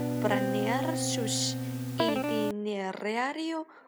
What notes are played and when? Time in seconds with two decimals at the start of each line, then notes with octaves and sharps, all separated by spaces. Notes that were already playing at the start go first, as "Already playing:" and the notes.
Already playing: B2 B3 D4
0.32 C4
2.00 E4
2.08 D4
2.16 C4
2.24 D4